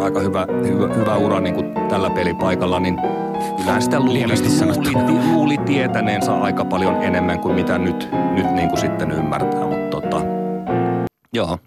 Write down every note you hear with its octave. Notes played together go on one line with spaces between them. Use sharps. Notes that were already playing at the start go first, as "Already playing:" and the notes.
Already playing: D3 G3 A#3
B4
B2 F#3 B3 A#4
C5
C#5
C5
D3 F3 A3 C#5
D#5
D#3 F#3 A3 A5
A5
C3 D#3 F#3 A#5
A5
F#5
E3 G3 A#3 G5
G#5
B2 F#3 B3 A5
A#5
D3 F#3 B3
B2 G#3 B3 A5
G#5
A#2 F#3 A3 C4
F#5
F5
F#5
C#3 F#3 B3 F5
F#5
G#5
D#3 G#3 B3 A5
G#5
D#3 G3 B3
C#3 F3 G#3 C4 G#5
F#5
F5
A2 F3 G#3 E5
G5
D3 G3 A#3 F#5
E5
D#3 F#3 A#3 F5
A#2 F3 A3 C4 F#5